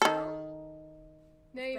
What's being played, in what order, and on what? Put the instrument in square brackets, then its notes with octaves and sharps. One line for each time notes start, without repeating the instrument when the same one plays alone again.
[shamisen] D#3 A4